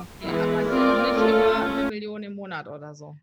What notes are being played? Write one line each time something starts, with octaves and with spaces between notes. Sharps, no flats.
E3 G#3 B3 E4
C4 F4 A#4 D5
A3 C#4 F4 A4
C#4